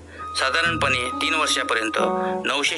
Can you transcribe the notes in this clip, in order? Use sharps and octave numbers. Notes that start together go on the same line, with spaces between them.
D#6
D#2 A2
C#4 D4
F#3 G#3 B4 C#6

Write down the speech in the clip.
साधारणपणे तीन वर्षापर्यंत नऊशे